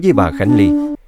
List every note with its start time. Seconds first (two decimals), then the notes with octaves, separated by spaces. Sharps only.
0.11 C#4
0.45 D4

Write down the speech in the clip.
với bà Khánh Ly.